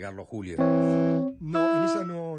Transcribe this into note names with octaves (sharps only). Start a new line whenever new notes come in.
E3 C4 C#5
E4 E6